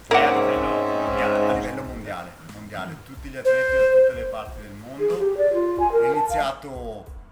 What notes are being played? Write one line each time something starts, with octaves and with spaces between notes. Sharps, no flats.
G#2 A#3 C4 C#4 D5 E5 F#5
C5
G#4
G4
D5
F4
G#5
A#4
A5
F5